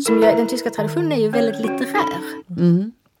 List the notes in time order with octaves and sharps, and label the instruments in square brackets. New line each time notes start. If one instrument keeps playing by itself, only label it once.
[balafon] E4 A4 A#4
B4 E5 A#5
D#3
C#4 C#5
C#4 F#4
D#4 A4 B5